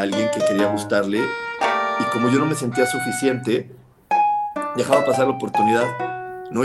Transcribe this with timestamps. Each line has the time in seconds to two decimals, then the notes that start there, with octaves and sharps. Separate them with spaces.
0.12 D4
0.40 D#5
0.59 G#2
1.17 A#4
1.61 A3 A#3 G4 A#4 D5
2.73 F#5
4.11 G#5
4.56 D4
4.92 E5
5.14 G5
5.54 G#5
5.81 B4
5.99 F#4